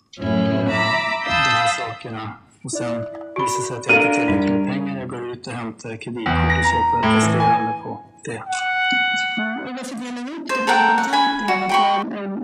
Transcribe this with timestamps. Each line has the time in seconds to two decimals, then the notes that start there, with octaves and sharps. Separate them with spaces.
0.19 F#2 A2 C#4 E4
0.68 E5 A#5 B5 D6 E6
1.24 F5 A5 B5 D#6 E6 G6
2.73 E4 D5 F#6
3.36 F#4 B5
3.89 D4 A4 A#4 F5 D#7
4.28 F#2 G3 D#4 E4
6.26 E2
6.50 A#6
6.65 A#5
7.03 A2
7.22 E3
7.40 G#5
8.46 F#5
10.49 C5
10.67 A4 A#4 F#5 G5
10.98 F#5
11.13 G#5 B5
11.48 F#4
11.69 G5 B5 C#6